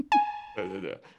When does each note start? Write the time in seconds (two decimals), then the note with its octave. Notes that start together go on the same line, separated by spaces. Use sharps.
0.12 G#5